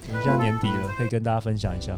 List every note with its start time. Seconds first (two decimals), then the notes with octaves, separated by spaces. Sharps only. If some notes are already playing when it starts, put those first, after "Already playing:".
0.14 B4
0.26 A3 C4 F4
0.39 A4
0.63 A2 B4
0.88 C5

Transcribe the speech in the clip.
我们现在年底了，可以跟大家分享一下。